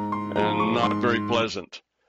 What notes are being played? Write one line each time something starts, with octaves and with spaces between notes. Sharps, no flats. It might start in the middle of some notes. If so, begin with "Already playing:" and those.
Already playing: G#2 A#5
C6
F3 G#3 A#5
C#6
G#2 C6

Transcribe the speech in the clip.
and not very pleasant.